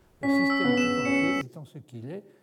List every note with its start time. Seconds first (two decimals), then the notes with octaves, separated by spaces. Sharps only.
0.23 C#4 B6
0.50 E6
0.64 B3
0.77 E7
1.05 C#4 C#7